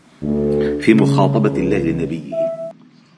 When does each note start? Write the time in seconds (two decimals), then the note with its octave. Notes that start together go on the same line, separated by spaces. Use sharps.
0.22 D2
0.92 C#3
1.52 C#2
2.32 E5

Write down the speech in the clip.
في مخاطبة الله لنبيه